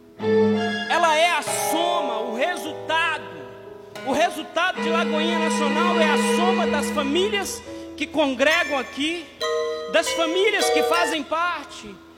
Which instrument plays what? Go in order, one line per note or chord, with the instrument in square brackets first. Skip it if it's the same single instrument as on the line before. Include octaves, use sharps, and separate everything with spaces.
[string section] G#2 A4
F5 G#6
[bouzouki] G3 D#4 E4 G#4
G#3
[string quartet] G#3 A#4 B4
[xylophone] C#6 A6 C7 D7
A#4 D#5 C6 D#6 B6
C5 B5 B6 C#7 F7
A#4 B4 D#5 F#5 D6
A5 A6 A#6 E7 F7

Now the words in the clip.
ela é a soma, o resultado. O resultado de Lagoinha Nacional é a soma das famílias que congregam aqui, das famílias que fazem parte